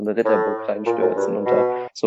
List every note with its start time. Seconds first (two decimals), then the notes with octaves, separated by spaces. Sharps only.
0.25 A2
0.86 A#2
1.01 F#2
1.16 G2
1.46 B2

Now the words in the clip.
eine Ritterburg reinstürzen und da so